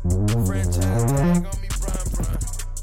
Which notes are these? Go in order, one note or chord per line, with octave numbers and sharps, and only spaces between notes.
F2
F#2
G#2
A#2
F#2
F#2
F2
F#2
A#2
C#3
F3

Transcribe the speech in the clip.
Franchise tag on me, Brian Brian.